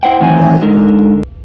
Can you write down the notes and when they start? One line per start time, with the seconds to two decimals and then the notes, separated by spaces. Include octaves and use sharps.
0.03 E4 C5 F#5 G5
0.20 A2 D#3 E3 F#3 C4 G#5
0.61 D3 G#3 D#4 A#4